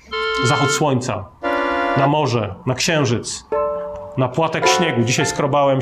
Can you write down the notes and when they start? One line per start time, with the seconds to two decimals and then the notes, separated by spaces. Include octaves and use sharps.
0.12 A4 C6 F6
1.44 C#4 D4 F4 B4 D5 F5
3.52 A4 D5 C6
4.62 F#4 A4 C5 F5 B5 A6
5.18 F5 A5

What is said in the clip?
zachód słońca, na morze, na księżyc, na płatek śniegu. Dzisiaj skrobałem